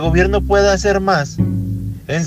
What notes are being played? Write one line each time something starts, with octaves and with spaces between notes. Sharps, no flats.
C2
A1 G#2 F#3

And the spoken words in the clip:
gobierno puede hacer más. En